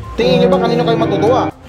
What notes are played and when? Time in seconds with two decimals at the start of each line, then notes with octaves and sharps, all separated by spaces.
0.20 E2 F#3
0.40 A#3
0.60 E2 E3
0.80 C#3
0.99 G2 D#3
1.20 G2